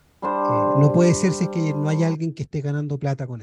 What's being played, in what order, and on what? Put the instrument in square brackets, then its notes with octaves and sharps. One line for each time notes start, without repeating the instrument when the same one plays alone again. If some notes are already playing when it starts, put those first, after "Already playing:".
[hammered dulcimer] G3 D4 C5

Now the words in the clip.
eh, no puede ser si es que no hay alguien que esté ganando plata con